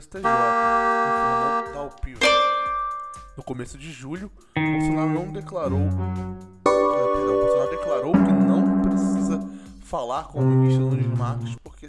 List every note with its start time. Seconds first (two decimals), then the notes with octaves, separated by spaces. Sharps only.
0.24 A#3 G4
2.21 C5 D5 D6
4.57 D#3
5.61 F#2
5.96 F#3
6.66 D4 G4 B4 D5 C#6
8.14 F#3 G3 C#4
10.37 C3
10.90 A#2